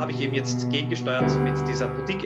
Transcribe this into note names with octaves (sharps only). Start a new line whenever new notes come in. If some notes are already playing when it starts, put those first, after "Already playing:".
Already playing: G2 B2 D3 G3
D2 D3 G3 B3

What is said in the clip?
habe ich eben jetzt gegengesteuert mit dieser Boutique